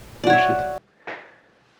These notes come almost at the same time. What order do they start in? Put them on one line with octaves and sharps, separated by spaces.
D5 F#4 C#5 E5